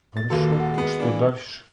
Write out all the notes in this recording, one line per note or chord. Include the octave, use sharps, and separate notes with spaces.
A6
D#1 D#3 A#3 F#4 A4
F#5
G#3 B3
E3 A#3 D4